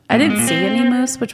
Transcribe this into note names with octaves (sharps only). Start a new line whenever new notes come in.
A#2
G#2
G#3
A#2
C4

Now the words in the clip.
I didn't see any moose, which